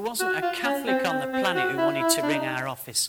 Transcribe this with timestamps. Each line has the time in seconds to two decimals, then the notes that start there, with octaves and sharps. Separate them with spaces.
0.20 F#4
0.43 F4
0.65 C#4
0.88 C4
1.10 C4
1.33 C4
1.55 F#4
1.78 E4
2.00 E4
2.23 D4
2.30 D#4